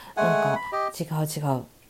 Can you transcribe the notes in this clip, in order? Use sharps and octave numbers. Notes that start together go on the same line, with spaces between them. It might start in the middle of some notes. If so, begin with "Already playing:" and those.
G#3 A3 F#5 G#5
B5
G4 D#5